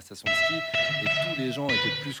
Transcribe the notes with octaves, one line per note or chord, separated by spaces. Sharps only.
E5
E5
E5
B4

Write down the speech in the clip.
station de ski, et tous les gens étaient plus